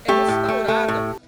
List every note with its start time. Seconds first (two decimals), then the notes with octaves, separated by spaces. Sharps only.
0.08 A3 G4
0.28 A2
0.48 A3
0.68 A3
0.88 A2